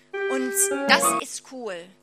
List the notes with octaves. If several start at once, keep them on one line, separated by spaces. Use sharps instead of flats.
G4
C#4
A#3
E3 C#6 D#6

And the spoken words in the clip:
und das ist cool